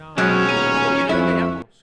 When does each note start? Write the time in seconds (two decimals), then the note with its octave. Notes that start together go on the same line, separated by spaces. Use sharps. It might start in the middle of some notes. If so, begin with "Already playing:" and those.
0.18 B2 F#3 G#3 C4 C#4 C#5
0.49 D#1 G#5 A#5
1.09 F2 E4 E5 C#6 F#6